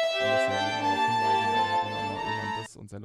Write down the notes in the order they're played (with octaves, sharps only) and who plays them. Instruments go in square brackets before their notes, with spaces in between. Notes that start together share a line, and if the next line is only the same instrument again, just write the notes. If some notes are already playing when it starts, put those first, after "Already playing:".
Already playing: [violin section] E5
C4 G4
D4 A4 G5
A#3 D4 G4 A5
A#3 E4 G4
C4 F4 A4
A#3 D4 A4 A5
A3 E4 A4 A#5